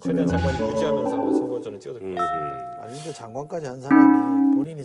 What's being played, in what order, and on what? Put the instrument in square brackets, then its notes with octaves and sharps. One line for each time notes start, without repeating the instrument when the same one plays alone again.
[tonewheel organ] F3 C4 C#4
F2 E3 G#5 F#6
A3 D4 A4 C#5 B5
C#4 B4 G5 A5
C#4 D#4 F#4 G4 A4 B4
[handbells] F5 E6
C#4 D#4 B5